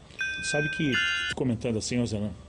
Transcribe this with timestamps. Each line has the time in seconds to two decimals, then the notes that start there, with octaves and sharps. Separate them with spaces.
0.19 G6 D#7
0.93 F6 F#6 A6 C7 F7 F#7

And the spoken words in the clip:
Sabe que, comentando assim, Rosana,